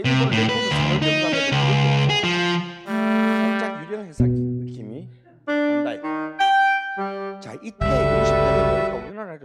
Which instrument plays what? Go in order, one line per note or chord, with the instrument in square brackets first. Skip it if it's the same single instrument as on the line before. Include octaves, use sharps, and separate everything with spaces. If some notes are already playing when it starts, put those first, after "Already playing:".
[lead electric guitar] C3
A2
B4
D2
D#4
C#4
C#2
G#4
F3
[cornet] G3 [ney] A3
[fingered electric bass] B2
[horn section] D4
D#3
G5
G3
[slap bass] G1 C#2 [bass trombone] G3 [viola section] F#4 A4 B4 [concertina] E5